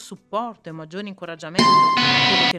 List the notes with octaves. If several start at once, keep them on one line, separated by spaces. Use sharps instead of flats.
C6
C#3 B3